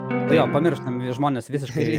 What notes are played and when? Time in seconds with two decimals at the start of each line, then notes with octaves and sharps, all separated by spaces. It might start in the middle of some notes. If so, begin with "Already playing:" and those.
Already playing: C3 G3 C4 G4
0.11 B3
0.28 G#3
0.41 D#3
0.45 F3